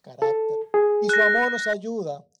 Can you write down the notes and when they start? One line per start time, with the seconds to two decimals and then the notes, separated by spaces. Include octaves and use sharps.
0.22 A4
0.74 G#4
1.09 F#6 A#6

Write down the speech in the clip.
carácter. Y su amor nos ayuda